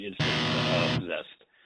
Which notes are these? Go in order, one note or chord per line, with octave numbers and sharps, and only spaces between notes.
D#2 B2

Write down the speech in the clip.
is still uh, possessed.